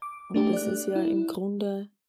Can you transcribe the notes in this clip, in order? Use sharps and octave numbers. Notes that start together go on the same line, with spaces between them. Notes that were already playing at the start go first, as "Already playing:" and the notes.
D6
A3 D4 G4
D5 F#6
E4